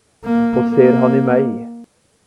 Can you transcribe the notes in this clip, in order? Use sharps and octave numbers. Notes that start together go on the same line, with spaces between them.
A#3
A#3